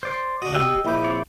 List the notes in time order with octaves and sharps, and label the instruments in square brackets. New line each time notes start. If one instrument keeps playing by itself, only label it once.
[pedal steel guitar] C5 D5 C6
[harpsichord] D4 F#4 [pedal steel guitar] D#5
[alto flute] G4 [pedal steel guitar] D#5 [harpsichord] G5 [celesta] E6
[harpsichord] A#1 D6 [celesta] E4 B5 G6 [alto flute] E5
[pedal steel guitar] C4 C#5 D5